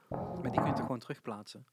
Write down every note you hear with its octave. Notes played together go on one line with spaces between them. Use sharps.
F1 E2 G#2 G#3
B2 F3
D#1 B1 A2 G#3
G#2 C#3 F#3 B3
F#3 A#3 C4 C#4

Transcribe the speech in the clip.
Maar die kun je toch gewoon terugplaatsen?